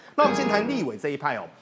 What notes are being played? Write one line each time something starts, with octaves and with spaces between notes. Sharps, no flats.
A1 E3 G3 G#4 A#4 G#5 G6